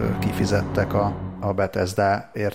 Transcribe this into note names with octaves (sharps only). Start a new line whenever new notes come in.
G1 F#2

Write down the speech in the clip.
kifizettek a, a Bethesda-ért.